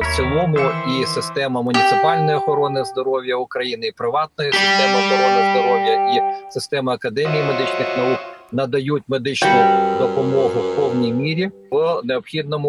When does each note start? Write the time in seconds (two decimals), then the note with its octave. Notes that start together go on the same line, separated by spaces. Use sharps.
0.01 D#2 E4 A#4 C#5
0.23 D#3
0.56 E3 C5 E5 E6 C#7
1.74 G4
4.53 G4 D5
7.25 F4 F#4 C5 C#5 D#5 E5
9.42 F#2 G3 F#4 B4 G5